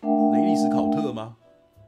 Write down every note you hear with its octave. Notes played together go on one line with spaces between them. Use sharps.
A3 D4 A#4 E5 F#5 G5